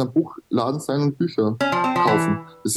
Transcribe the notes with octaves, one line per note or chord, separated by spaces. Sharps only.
C#4
F3
C4
F3
E3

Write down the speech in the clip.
einem Buchladen sein und Bücher kaufen. Das